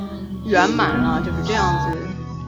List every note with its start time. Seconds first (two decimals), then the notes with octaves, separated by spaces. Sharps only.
0.55 D4 D#4 A#4
0.89 F1 B1 B3 F6
1.22 E2
1.54 C#2 A5 G#6